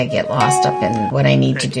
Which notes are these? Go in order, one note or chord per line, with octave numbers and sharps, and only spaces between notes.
D#5
D#5
F#4 G#5